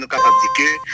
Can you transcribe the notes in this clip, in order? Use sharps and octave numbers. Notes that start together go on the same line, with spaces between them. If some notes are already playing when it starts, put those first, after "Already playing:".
C5